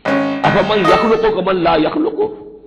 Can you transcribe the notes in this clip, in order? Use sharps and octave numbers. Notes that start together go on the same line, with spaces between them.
G#1 C#4
G#1
A4 D#5